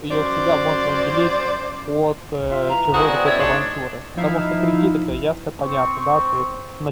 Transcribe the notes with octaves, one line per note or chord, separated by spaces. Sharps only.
F#2 C5 D5
F4 E5 F5
E3 A#5
G#3 E4 F#4 A4 B4 C5 D#6
B3 C4 D5
F#2 E4 C#5
A3 D4 D#4 C#5 C6 C#6
F3 D#4 E4 E5 F5
C4 C#6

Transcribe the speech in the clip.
ее всегда можно отделить от э, чужой какой-то авантюры. Потому что кредит это ясно, понятно, да, ты на